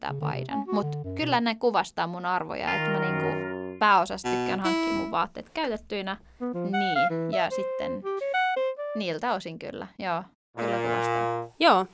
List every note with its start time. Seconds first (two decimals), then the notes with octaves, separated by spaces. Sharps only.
0.09 C#3
0.21 D3
0.33 C3
0.50 C#4
0.68 F#4
0.82 D3
1.04 F#2
1.21 B2
2.68 D#3 F4 A#4
3.09 F#2
4.25 B2
4.65 E4
6.41 B3
6.54 F3
6.73 F#5
6.96 F5
7.10 E3
7.32 E5
7.51 C5
8.04 G4
8.21 C#5
8.34 F#5
8.56 C5
8.78 D5
10.57 A#2